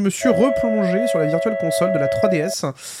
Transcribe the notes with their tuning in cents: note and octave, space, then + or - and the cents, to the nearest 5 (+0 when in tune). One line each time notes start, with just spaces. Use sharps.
C#5 +0 E5 +0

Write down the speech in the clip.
me suis replongé sur la virtuelle console de la 3DS